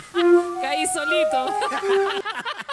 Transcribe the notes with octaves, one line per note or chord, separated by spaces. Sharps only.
F4
D6
F#5
F6
D#5
G5
G#4
D6
G4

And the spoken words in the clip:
Caí solito.